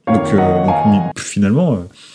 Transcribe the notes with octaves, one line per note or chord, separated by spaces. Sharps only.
F2 D#3 A#3 C#5 F5
D#5 F#5
F5 G#5